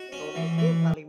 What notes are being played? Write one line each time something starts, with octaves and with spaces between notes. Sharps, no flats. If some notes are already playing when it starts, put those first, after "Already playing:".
Already playing: F#4
C#4
E3
E3